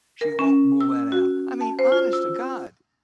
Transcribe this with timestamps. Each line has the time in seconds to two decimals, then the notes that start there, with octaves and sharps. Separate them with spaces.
0.21 A#4
0.39 C#4
0.81 E6
1.12 F#4
1.61 A5
1.79 C5
1.92 F4
2.13 E6